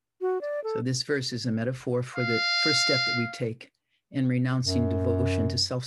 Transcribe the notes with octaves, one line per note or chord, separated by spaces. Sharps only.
F#4
D5
A4
F5
F#2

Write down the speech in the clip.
So, this verse is a metaphor for the first step that we take in renouncing devotion to self